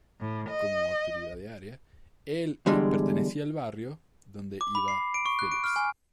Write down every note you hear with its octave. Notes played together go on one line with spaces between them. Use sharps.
A2
D#5
E2 D3 G3 G#3
D6
B5
C7
D7
C#6
F#6
D7
F6
G#5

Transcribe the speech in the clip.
como autoridad de área, él eh, pertenecía al barrio donde iba Phillips.